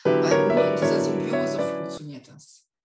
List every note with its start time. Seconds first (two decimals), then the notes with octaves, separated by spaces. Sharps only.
0.05 D3 F#3 B3 E4 G4 B4
0.31 A#4 C#5
0.50 E5
0.57 B4 D5
0.82 D3 F#3 B3 E4 A#4 C#5
1.33 C#5 E5
1.58 F#3 C#4 E4 B4 D5